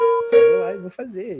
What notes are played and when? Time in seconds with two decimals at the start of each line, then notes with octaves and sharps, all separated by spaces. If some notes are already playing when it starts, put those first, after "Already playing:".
Already playing: A#4 C#5
0.32 A#4 C#5